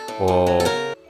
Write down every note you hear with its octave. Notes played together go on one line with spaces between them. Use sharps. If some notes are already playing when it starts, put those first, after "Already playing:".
Already playing: A4
A2
F3
F#3
A4
C#3 A#4